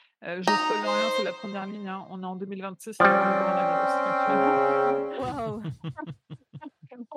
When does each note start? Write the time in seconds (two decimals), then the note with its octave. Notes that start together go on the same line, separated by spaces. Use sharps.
0.47 D#4 A#5
0.84 C5
3.00 F3 G3 C4 C#4 D5 G5
4.27 C#3